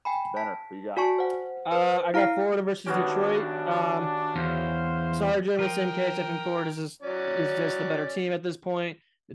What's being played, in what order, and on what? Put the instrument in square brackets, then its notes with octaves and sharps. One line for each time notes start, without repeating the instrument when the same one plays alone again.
[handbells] G5 G#5 B5
A5 B6
F#4 D5 G#5 A5 C#6
C5 F#5
B4 C5
E4 F5 A#5 F6 C7
[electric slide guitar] D#3 F#4 G4 [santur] B3 C#4 [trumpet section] D4
[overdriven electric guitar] E2 [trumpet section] C5 F5
[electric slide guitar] F3 [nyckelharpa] A#4 G5
[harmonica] F#3 C#4 D5